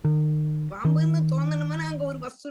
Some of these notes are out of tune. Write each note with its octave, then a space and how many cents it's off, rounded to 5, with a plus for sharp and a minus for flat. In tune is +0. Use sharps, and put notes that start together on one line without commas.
D#3 -35
D#3 +20